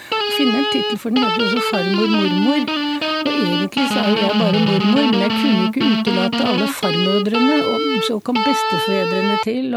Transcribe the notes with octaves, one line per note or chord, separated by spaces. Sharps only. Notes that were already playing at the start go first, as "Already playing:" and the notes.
A4
G#4
G#4
A4
A#4
A4
G4
F4
E4
D#4
D4
D#4
D4
D#4
D4
C#4
G#3
G#3
A3
G#3
F3
E3
E3
G#3
A3
A#3
A3
A3
A#3
A#3
B3
C#4
G#4
A4
A4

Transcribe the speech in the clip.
å finne en tittel, for den heter jo også Farmor mormor. Og egentlig så er jo jeg bare mormor, men jeg kunne jo ikke utelate alle farmødrene, og så kom bestefedrene til.